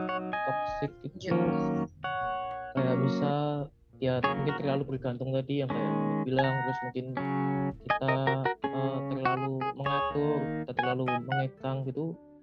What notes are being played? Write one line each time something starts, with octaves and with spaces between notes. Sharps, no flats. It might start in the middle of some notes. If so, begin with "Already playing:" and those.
Already playing: F#3 D#4
C#5 F#5
D#5 G#5
D#3 F#3 A#3 C#4
C#5 F#5
F#3 A#3 C#4
C#3 F#3 A#3 G#4 C#5
F#4 A#4
D#3 G#3 C#4
G#5
F#5 A#5
C#3 F#3 C#4
D#5 G#5
A#4 D#5
F#4 A#4
F#4 A#4
C#3 A#3 C#4 G#4
F#4
G#4
G#4
G#4 C#5
D#3 A#3 D#4
G#5
C#5 F#5
D#5 G#5
F#5